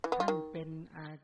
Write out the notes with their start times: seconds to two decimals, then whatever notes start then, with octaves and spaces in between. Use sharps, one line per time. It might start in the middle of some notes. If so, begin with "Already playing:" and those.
0.04 E3
0.12 B3
0.20 F4
0.28 D#3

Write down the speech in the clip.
ท่านเป็นอา